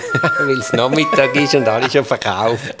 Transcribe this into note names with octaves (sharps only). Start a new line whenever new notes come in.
F6
E5
C#6
B4
G5
C#5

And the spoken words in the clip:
Weil es Nachmittag ist und alle schon verkauft.